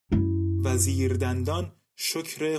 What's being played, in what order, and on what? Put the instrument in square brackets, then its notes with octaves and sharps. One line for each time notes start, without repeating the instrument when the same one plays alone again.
[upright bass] F#2 E4